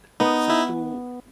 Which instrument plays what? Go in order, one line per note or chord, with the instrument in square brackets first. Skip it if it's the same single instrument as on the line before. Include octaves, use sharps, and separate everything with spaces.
[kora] B3 [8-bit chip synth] D#4
[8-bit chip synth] E4